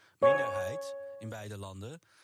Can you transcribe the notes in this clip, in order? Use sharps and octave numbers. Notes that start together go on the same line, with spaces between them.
C#5